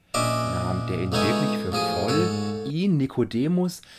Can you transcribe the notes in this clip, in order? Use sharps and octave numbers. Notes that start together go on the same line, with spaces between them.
A#1 C#4 D4 D#5 E5 D6
C#2 A3 B3 D#4 C#5 G#5
A1 F3 G#4 D#6
G#2 A4 C#5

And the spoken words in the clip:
Nahm der ihn wirklich für voll, ihn, Nikodemus,